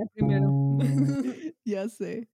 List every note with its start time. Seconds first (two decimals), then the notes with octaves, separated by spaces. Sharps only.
0.21 C#3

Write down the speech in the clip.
primero. Ya sé.